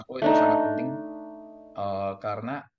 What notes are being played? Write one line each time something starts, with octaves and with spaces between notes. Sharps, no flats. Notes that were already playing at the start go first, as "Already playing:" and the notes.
A3 D4 D#4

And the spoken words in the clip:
aku itu sangat penting eh, karena